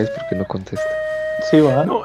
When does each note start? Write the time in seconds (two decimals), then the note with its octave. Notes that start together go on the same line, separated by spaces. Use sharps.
0.01 C#5
0.16 E5
0.31 D#5
0.76 D#5
1.67 C#5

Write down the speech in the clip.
es porque no contesta. Sí, va. No,